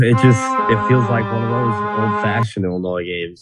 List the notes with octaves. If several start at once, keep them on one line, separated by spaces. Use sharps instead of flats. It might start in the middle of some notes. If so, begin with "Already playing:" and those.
C4
G#3
G3
G#3